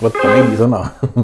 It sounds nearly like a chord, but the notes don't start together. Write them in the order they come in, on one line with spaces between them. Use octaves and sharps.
G#4 C5 C4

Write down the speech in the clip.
võtta neli sõna